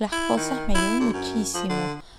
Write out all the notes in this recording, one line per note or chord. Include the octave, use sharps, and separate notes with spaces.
E4
D#3
E4
D2
F#2
F3
D3